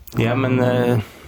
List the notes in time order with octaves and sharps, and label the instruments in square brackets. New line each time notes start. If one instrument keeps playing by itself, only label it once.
[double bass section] A#1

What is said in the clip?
Ja, men uh,